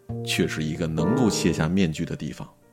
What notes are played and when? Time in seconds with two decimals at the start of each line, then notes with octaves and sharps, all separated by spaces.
0.09 A#2 A#3
0.98 D#3 A3 D4 A#4 B4 D5
1.10 G4 G#4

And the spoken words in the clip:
却是一个能够卸下面具的地方。